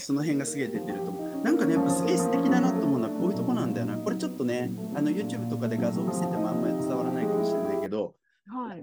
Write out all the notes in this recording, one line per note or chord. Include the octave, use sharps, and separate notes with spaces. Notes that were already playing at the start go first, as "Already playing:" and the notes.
A#3
D#4
A#3
G4
F3
G4
G4
D#4
C#4
A#3
C#4
F3
F3
A#3
F3
C#4
F#3
A3
A3
A3
D4
F#3
B2
F#3
A#2
F#3
D#4
F#3
B3
B3
A#2
F#3
A3
F#3
D4
A#2
A#2
A#2
A3
F#3
C3
F3
F3
D#4
C3
D#4
C3
F3
G4
G#3
E4
E4
G4